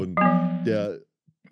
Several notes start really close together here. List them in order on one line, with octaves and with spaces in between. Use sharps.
F#3 B3 F3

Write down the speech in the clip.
Und der,